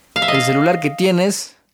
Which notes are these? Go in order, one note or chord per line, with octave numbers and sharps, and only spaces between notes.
F5
E5
D#5
F5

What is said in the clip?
el celular que tienes,